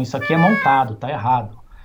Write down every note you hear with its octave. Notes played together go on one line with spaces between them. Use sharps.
D5
D5
C#5
C5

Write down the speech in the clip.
isso aqui é montado, tá errado.